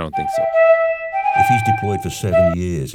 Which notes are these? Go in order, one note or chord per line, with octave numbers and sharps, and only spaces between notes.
G5
E5
E5
G5
G#5
G5
E5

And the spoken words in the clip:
don't think so. If he's deployed for seven years